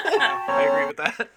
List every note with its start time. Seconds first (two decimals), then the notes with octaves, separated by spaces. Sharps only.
0.17 F#4 G5 A5
0.48 B3 C#4 A4 C5 C#5 A#5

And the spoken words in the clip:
Yeah, I agree with that.